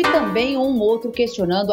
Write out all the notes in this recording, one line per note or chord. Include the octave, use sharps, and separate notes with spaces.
D4 D#4 B4 C5 D5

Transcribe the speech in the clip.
e também um outro questionando